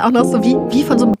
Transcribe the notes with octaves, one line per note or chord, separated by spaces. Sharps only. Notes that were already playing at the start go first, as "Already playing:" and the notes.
F3 C4 F4 G#4
D#3 A#3 D#4 G#4
D#3 G3 C4 D#4 G4